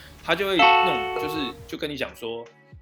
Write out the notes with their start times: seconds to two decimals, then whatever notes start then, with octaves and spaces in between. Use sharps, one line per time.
0.59 F#4 A4 F5 A5
1.16 A#4